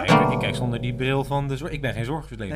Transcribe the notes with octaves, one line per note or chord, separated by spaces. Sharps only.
B2 D3 F#3 G3 A3 A#3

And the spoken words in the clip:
kijk, ik kijk zonder die bril van de zorg. Ik ben geen zorgverlener.